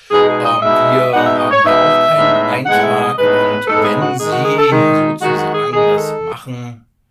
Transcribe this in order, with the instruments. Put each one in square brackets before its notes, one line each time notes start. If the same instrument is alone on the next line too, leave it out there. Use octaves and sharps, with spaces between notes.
[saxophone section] B2 G#3 B3 D#4 G#4
G#4
D#5
B2 G#3 B3 D#4 E5
B2 G#3 B3 D#4 F#5
E5
D#5
C#5
B2 G#3 B3 D#4 E5
A2 G#3 B3 D#4
A2 G#3 B3 D#4 F#5
E5
D#5
A2 G#3 B3 D#4 B4
A2 G#3 B3 D#4 A4
G#4
F#4
D#3 G#3 D#4 G#4
F#4
G#4
A4
D#3 G#3 D#4
D#3 G#3 D#4 F#4
F#4
G#4
D#3 G#3 D#4 G#4
A4